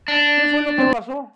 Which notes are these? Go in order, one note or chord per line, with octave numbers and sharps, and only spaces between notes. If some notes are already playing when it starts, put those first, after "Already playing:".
D4
C4